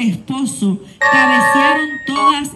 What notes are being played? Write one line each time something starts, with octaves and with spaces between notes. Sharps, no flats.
C#5 D5 A5 A#6
G#3 C#6